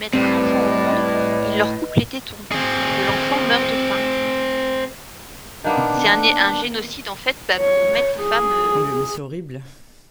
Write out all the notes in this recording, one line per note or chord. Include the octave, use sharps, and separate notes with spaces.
A2 G3 C4 B4 D5 D#5
C4 G#4
D#3 A#3 B3 D4
C#5
G#4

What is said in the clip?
mettre un enfant au monde, ils leur coupent les tétons pour que l'enfant meure de faim. Mhm. C'est un, un génocide en fait bah, pour mettre les femmes. euh, Mon Dieu, mais c'est horrible.